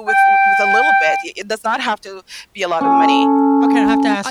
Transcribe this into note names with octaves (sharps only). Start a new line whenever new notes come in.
G5
C#4 A4